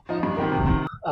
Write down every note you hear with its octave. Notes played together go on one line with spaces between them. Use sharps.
F3 D#4
G2
D#3 C4 G4 A#4
C3
D#3 C4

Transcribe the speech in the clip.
A